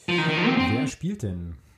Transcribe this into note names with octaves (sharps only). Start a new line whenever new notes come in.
F3
D#3
D#3
F3
C4
C4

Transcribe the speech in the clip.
Wer spielt denn